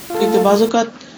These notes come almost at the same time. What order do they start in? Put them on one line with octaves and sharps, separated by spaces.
F4 A4 A3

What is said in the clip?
کیونکہ بعض اوقات